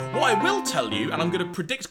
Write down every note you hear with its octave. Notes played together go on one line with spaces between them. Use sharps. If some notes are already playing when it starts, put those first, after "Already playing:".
Already playing: C3
F4 A5
G5
A5
C4
C4
A2
F3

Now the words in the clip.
What I will tell you, and I'm going to predict